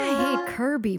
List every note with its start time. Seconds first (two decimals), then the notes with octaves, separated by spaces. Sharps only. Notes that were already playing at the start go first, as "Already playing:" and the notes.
Already playing: C#4
0.18 F4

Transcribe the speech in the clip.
I hate Kirby